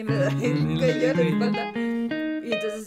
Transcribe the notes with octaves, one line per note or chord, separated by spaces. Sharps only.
C#3
D3
D#2
D#4
F3
G#3
G#4
A#3
D#4
D#5